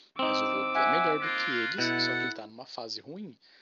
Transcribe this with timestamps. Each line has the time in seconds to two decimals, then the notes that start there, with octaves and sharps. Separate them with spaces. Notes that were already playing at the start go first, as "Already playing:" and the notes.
0.19 C4 D#4 D6 E6
0.75 E5 F#5 G#5
1.22 A#3 F4 F#6
1.78 B2 E4 A4 F#5